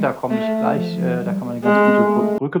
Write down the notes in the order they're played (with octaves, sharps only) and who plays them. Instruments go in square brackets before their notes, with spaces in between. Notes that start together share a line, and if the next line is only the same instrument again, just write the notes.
[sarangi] A3
[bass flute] F3
F3
G3
[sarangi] G#3 [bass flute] B3
[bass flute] C4
B3
A3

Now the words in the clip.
Da komme ich gleich, äh, da kann man eine ganz gute Br- Brücke